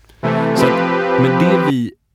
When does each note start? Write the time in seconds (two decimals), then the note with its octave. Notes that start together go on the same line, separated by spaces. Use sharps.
0.23 C3 E3 A3
0.55 F3 C4 G4 B4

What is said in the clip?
Så att, men det vi,